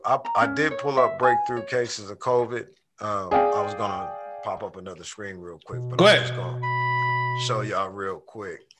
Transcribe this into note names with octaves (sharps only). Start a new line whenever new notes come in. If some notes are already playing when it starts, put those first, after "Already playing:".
A#5
C#4
C#5
E5
G#5
C#5
G#4 D5 F5 G5
B2
B5